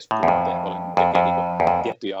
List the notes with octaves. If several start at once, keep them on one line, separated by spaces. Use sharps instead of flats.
A2
E2
F2
F2
F2
E2
F2